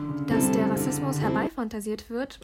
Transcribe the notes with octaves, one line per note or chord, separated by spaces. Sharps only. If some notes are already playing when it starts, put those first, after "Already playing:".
Already playing: D3
C#3
C3 G3 C4 E4 A4
C#3
D3
G3 C4 E4 A4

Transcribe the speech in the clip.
dass der Rassismus herbeifantasiert wird.